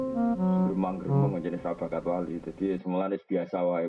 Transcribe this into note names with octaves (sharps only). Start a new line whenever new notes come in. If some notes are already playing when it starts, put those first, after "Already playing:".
Already playing: C4
A#3
F#3
C#3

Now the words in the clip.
Terus geremang-geremeng menjadi bakat wali. Jadi semula biasa wae.